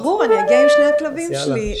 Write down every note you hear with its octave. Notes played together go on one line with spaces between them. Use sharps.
A#4
A4
G#5
D5